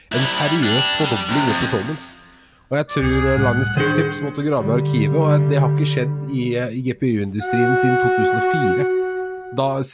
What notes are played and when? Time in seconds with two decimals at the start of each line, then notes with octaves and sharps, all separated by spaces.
0.12 G3 E4
0.38 G3
0.63 D4 G4
1.01 G3
1.29 G2 C3
1.48 F2
2.89 D5
3.01 C#2 G#4
3.37 A2 G3 F#5
3.77 D#3 D4 G#4 C5
4.58 D3 G3
7.42 F#4 F#5